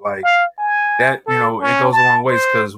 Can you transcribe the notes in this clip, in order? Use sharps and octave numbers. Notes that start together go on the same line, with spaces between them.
F5
G#5
A4
C#4
A5
C5